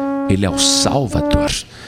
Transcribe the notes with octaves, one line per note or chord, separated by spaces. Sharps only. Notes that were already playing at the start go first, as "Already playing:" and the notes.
Already playing: C#4
C#4
D4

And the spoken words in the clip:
ele é o Salvador